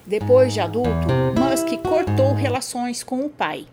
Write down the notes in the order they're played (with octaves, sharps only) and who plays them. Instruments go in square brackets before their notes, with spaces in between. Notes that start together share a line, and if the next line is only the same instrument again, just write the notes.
[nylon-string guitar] G#2
E2
C3
E4
F#4
G#2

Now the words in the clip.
Depois de adulto, Musk cortou relações com o pai.